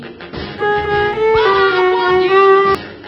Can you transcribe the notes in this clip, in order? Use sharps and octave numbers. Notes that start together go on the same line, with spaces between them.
G#4
G#4
A4
G4
F#4
F#4
G4